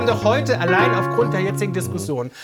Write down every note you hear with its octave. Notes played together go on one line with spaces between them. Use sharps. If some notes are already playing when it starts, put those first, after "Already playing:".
Already playing: C#4 F4
G#2
G#2
A2
B2
F#4
B2 C#4 F4
C#3
C#3
D3
C#3
B2